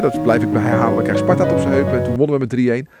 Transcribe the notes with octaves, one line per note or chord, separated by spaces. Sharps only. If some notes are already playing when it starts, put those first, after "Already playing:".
Already playing: C#5 F5
D#3
G#2
G#2
F#3 C#5
B4
D#3 C#5
G#2 C#5
C#3 C#5
F#2 B4 D#5
B4
F#2 C#5
F#3 B4 D#5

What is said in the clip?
Dat blijf ik bij herhalen. Dan krijgt Sparta het op zijn heupen. En toen wonnen we met 3-1.